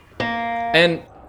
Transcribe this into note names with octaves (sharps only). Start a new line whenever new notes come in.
A#3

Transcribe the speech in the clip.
And